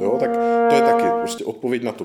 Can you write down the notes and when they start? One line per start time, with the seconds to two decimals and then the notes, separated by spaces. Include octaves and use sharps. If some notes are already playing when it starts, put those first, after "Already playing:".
Already playing: A#3